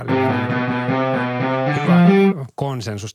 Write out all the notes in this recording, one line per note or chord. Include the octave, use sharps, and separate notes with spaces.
C3
B2
B2
B2
C3
B2
C3
D3
F3
G3